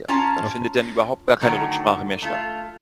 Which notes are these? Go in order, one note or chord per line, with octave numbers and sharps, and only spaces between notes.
C#4 F4 A5 A#5
D3 D#3 F#3 A3
A3 F4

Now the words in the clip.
ja. Da okay. findet dann überhaupt gar keine Rücksprache mehr statt.